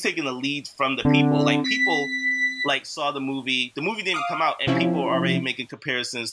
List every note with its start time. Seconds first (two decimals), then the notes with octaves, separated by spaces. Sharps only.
1.05 D3 C4
1.64 B6
4.14 F5 D6 D#6
4.67 C3 F3 C#4 E4